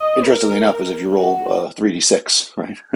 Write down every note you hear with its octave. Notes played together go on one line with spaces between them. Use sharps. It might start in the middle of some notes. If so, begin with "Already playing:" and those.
Already playing: D#5
A#4
F#4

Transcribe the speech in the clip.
interestingly enough, is if you roll uh, 3d6, right?